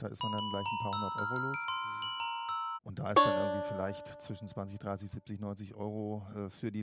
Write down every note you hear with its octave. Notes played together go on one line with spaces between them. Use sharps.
B5
F#7
A#5
E6
F6
F6
D7
C6
F#7
A#5
E6
D4 C#5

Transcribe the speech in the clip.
da ist man dann gleich ein paar hundert Euro los. Und da ist dann irgendwie vielleicht zwischen 20, 30, 70, 90 Euro äh, für die